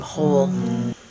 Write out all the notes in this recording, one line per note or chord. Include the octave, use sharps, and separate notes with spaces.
C#3 F#3
B2 A#3